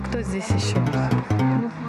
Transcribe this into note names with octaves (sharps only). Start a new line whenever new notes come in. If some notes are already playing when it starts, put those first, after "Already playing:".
Already playing: C2 C3
G2
G#2
B1 B2
D3
C2 C3
B1 B2
G#2
C3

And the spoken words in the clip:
кто здесь еще? Ну,